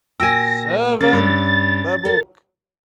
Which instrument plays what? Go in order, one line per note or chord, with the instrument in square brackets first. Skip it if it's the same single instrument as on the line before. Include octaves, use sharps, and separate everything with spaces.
[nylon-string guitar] A#2 F#4 G5 [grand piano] G#5 E6 [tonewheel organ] A#6
[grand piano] C#3 [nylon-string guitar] C#4 [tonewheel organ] A6
[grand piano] G2
[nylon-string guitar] A4 A#4